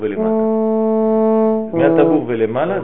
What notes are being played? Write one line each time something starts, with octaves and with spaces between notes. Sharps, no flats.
A3
E3